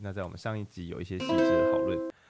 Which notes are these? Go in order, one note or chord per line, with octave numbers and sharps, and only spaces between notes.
C4
E4
C5